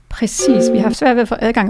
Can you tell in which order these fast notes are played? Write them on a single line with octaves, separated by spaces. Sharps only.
F#4 C5 G4 A4 A#3